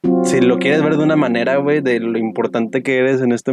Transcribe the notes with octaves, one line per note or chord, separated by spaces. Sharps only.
F#3 C4 F4 F#4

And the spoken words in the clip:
si lo quieres ver de una manera, güey, de lo importante que eres en este